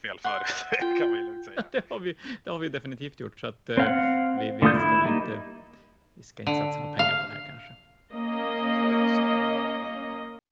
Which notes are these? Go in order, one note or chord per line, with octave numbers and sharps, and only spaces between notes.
F#5 C6
F4 G5
C4 F5 F#5
D3 A3 F4 D#6 G6
E4
G3 A#3 D#4
D3
F5
A#3 C#4 D#5